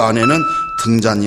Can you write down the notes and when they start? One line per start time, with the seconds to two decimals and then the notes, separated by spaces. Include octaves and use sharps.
0.23 E6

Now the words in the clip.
안에는 등잔이